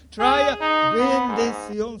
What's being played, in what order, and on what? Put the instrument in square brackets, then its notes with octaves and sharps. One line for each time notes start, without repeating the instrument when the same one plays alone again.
[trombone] G#4
D#4
B3
G#2